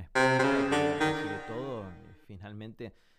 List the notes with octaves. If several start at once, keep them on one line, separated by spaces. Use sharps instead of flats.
C3
C3
C#3
D3
D#3